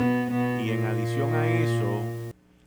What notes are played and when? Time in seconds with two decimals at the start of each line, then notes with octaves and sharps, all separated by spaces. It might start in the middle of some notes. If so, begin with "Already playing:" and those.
Already playing: B2 B3
0.31 B2 B3
0.67 A#2 A#3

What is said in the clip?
Y en adición a eso,